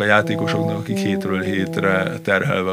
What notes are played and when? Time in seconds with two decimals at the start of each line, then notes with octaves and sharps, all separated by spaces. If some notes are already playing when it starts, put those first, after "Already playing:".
0.22 E3
0.89 G3
1.23 F#3
1.56 E3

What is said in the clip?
a játékosoknak, akik hétről hétre terhelve